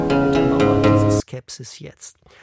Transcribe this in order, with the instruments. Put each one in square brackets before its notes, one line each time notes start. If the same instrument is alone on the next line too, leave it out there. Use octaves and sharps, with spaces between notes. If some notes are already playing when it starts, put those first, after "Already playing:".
Already playing: [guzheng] E2 G#3 B3 C#4
C#3
E3
G#2
G#2